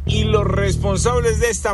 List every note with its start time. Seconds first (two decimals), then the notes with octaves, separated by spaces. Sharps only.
0.07 D#1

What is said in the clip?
y los responsables de esta